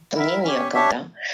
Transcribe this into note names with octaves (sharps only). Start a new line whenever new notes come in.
E4 A#4 E5
C#4 G4 C#5
D4 G4 C#5 E5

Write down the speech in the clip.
мне некогда.